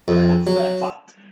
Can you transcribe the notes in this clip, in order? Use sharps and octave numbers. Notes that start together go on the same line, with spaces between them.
F2
F#3